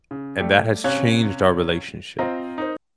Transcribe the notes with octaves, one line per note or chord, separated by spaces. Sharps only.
C#3
G3 A3 G4
C3 C#4 C#5 F5 F#6
C4 F4 C5 D#5 A#5
D#4 A#4 C5